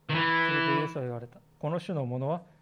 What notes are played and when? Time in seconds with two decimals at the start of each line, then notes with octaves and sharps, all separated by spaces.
0.09 D#3
0.14 E3